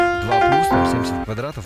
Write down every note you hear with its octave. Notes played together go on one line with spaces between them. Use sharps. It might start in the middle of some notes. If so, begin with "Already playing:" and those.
Already playing: F4
G4
F4
G4
F2 C3 F3